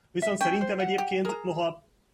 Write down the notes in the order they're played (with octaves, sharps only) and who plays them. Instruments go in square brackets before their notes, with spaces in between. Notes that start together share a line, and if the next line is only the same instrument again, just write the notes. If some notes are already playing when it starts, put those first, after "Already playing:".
[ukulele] E5
[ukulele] C#4 E4 [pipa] G5
[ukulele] C5
F#5
[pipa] G4
[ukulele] G#4 A#5 [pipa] A#4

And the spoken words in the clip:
Viszont szerintem egyébként, noha